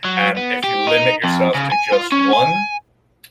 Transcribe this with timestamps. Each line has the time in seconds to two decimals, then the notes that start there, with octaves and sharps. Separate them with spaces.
0.05 F#3
0.37 B3
0.64 G4
0.87 D#4
1.24 F2
1.55 C#3
1.72 G#5
1.92 F4
2.12 C#4
2.33 G#5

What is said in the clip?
And if you limit yourself to just one,